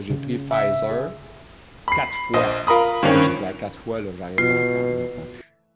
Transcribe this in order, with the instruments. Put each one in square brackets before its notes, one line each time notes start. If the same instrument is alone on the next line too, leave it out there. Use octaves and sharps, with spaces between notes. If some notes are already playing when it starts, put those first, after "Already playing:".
[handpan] C#3
E5
G#4
[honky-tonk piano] B5 C7
A#1 C5 D#5
F4 A#4 B5 D#6
G2 D#3 F3 C#4
[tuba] B2 [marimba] F4 [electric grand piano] C7